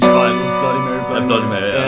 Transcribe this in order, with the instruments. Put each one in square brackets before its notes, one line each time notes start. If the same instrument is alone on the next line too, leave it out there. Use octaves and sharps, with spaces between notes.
[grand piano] F#3 B3 D5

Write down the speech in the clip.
i spejlet? Bloody Mary, Bloody, Ja, Bloody Mary, ja.